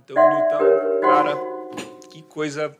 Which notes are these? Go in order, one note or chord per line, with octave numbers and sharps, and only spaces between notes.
D#4 D5 E5 F#5 C6
D4 G4 A#4 B4 C#5
D#4 F#4 C5 F#5 C6